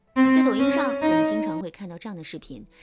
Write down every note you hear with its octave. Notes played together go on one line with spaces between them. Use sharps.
C4
C#4
D#4